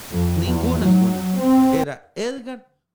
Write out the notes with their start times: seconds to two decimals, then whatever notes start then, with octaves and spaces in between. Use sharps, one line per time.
0.11 F2
0.45 E2
0.79 F#3
1.40 C4